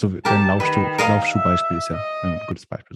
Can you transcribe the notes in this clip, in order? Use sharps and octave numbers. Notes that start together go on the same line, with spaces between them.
G4 A#4 A5
D#3 B4
A#4 D#5 F5
E5
D#5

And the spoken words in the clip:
So, dein Laufschuh, Laufschuhbeispiel ist ja ein gutes Beispiel.